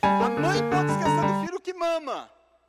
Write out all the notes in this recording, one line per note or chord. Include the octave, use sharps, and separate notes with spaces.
G3 G#5
A#3
D3
A#3
D3
G3
D3 A#5
G3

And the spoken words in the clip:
A mãe pode esquecer do filho que mama,